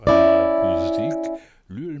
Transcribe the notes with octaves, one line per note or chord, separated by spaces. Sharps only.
C#4 E4 D5